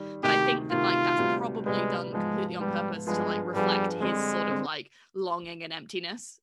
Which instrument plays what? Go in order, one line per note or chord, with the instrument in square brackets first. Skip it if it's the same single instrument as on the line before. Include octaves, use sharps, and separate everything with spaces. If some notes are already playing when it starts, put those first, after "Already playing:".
Already playing: [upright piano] D#3 G3
[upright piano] D2 C3 D#3 [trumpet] G4
[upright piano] D2 C3 D#3 [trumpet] F4
[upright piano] D2 C3 G3 B3
[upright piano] D2 C3 G3 B3 [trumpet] G#3
[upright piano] G#2 F3 B3 [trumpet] G#3
[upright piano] G#2 F3 B3 [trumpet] G3
[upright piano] G2 F3 B3 F4 G#4 [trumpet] G#3
[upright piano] G2 F3 B3 F4 G#4 [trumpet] G3
[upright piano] D3 G3 C4 [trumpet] G#3
[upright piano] D3 G3 C4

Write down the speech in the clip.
But i think that like that's probably done completely on purpose to like reflect his sort of like longing and emptiness.